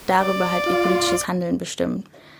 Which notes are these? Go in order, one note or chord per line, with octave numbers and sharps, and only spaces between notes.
D5
F4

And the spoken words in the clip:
darüber halt ihr politisches Handeln bestimmen.